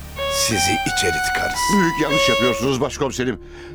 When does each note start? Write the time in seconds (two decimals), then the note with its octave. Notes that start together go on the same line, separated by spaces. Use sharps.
0.17 C#5
0.53 G5
0.88 F#5
1.56 B5
2.09 C#5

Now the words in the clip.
sizi içeri tıkarız. Büyük yanlış yapıyorsunuz başkomiserim.